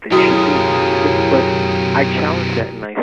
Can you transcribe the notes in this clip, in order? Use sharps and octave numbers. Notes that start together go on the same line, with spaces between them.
B1 F#2 C#3 E4 F#4 G4 A#4 D#6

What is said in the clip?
they should be. But but I challenge that and I